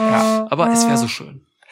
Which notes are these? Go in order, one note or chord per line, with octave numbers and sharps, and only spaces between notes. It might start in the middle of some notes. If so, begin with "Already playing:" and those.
Already playing: A3
A#3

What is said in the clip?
Ja. Aber es wäre so schön.